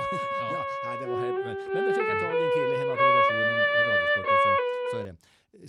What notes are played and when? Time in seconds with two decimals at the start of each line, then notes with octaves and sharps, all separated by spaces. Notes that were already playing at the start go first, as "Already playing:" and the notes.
Already playing: C#5
1.04 F#4
1.36 G4
1.68 G4
1.99 A4
2.32 B4
2.97 C#5
3.29 D5
4.26 C#5
4.59 B4